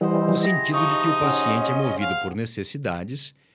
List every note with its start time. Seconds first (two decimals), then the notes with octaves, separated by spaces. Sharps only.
0.01 E3 G3 C5 D#5 F#5
0.43 E4 G4 G#4 A#6
0.74 F3 D#4 D#5 C#6
1.20 C#4 G#4 C5 F#5
2.02 F5